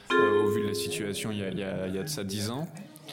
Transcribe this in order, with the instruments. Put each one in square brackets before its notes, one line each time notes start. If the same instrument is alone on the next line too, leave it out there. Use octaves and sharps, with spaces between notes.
[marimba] C4 F4 G#4 A4